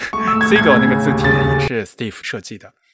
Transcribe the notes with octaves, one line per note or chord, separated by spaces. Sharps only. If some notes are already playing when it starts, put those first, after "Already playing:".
A3 C#6
E6
A2
G#6
A2
G#6
C#3
C#3
D#2
C#3 A6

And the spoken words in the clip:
Seagull 那个字体呢，也是 Steve 设计的。